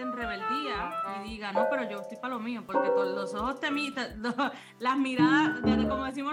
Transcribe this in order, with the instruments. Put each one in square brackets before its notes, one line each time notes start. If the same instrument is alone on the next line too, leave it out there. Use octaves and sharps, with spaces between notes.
[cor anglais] D#5
F5
A4
G#4
F3
E5
G3
[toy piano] C5 C#5 D#5 F5 A5
C#4 G4 C5 C#5 A#5 C#6
B4
E6
[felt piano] D#3
F#6
D2
D#5